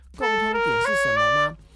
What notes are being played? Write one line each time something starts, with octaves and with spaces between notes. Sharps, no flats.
A4
A#4
C#5
D5